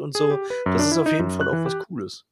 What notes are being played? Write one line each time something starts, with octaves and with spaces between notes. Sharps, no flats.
G#4
G4
B4
F#2
D4
E4
D#4
F#2
F#6
E3
G4